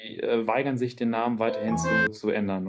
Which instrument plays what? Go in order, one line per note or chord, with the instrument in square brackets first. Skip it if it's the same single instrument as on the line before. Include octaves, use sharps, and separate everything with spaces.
[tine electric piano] B4 C5 E5
[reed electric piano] E2 E3 [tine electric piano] G#5 C#6
[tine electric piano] C4 B4 [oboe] C5